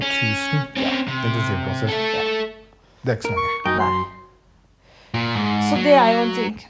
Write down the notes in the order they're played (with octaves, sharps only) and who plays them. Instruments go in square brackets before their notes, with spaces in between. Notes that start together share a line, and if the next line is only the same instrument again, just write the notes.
[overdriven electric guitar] C#4
C4 C#4
C3
A3 A4
[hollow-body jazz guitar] A#4
[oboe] C#6
[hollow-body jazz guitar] F#2 G5 [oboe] D#4
[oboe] C6
[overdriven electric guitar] A#2
G#2
F#3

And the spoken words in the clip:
1000 Ja. intensivplasser. Ja. Det er ikke så mange. Nei. Så det er jo en ting.